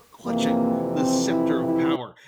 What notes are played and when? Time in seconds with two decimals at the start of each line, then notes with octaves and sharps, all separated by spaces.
0.25 F2 C3 E3 A#3
0.94 C4
1.28 E4
1.63 E4